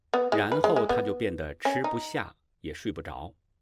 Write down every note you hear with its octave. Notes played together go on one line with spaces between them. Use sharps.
B3
G#3
B4
G#3
G#3
B3
C#4
D#4